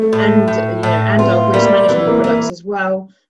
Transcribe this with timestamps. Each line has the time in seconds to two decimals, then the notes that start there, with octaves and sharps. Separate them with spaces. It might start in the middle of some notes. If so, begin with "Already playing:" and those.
Already playing: A3
0.13 A2
0.48 A2
0.83 A2
1.18 B3 F4
1.54 G3 A#3
1.89 E3 B3
2.07 A#3
2.24 E3 A#3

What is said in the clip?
and you know and our grease management products as well